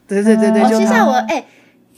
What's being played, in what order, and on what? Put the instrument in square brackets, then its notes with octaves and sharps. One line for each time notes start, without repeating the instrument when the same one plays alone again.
[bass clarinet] A3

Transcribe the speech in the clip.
对对对对，西夏文哎，